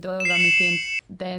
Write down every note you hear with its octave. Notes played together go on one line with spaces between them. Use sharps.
E7
C7
F#7
C#7
E7